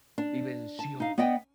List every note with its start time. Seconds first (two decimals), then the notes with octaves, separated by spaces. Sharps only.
0.18 D4
0.79 A5
1.00 D#4 F5
1.18 B3 D5 D#5 F#5 G5